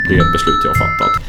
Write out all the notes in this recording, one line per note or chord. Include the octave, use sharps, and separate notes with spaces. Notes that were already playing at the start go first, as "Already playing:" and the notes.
Already playing: A6
E6
E6
C7
E6